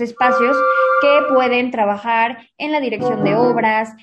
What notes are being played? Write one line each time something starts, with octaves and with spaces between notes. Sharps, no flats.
C5 D6 F6
D3 B3 F#4 B4
D#3 D4 F4 G4 G#4
B3 C4 D#4 F4 A#4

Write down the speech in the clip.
espacios, que pueden trabajar en la dirección de obras,